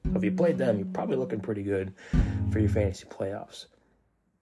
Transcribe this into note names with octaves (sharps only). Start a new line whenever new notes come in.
F#3
F2 G#2